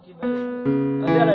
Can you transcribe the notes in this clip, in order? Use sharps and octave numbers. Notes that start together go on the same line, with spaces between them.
B3
C#3
E3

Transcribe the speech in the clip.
קיבל את זה. אז יאללה,